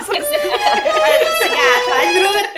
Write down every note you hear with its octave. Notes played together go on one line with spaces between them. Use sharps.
D5
G#5
D#5
E5
B4
G#5